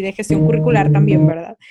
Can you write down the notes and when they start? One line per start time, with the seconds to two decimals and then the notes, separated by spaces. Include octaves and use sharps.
0.30 D#3 D#4
0.71 D3 D4
1.10 D#3 D#4